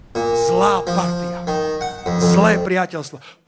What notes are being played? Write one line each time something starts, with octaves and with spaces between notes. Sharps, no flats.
A#2
F3
D#3
F#5
F2
F2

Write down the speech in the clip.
Zlá partia. Zlé priateľstvo.